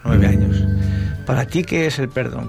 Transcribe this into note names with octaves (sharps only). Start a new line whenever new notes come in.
D2 G2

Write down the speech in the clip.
Nueve años. Para ti, ¿qué es el perdón?